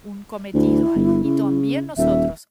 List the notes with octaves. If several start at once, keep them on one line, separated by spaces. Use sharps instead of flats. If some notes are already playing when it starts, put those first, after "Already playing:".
D2 E4
G1
C#3
D#1 E5